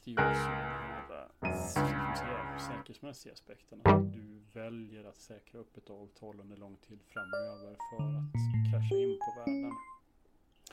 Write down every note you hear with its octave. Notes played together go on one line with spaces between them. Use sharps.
C#2 G#4 A#4 F#6
E1 F#2 D#7
C#2 G2 C#3
G2 D#3 E3 G3
F6
D5
A#5
D3
A#2
A2
G4
G#5
C#4
C6